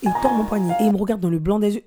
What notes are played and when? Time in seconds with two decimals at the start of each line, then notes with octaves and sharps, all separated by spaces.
0.06 G#5
0.15 A#5
0.25 G#5
0.69 F5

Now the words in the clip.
Et il tord mon poignet. Et il me regarde dans le blanc des yeux.